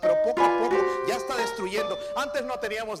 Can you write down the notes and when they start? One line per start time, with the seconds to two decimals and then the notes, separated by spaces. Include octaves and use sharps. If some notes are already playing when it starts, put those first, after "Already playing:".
0.03 D#4
0.37 F4 B4 D5 G#5
0.71 F#4 G4 C5
1.38 A#4 A#5
1.78 D5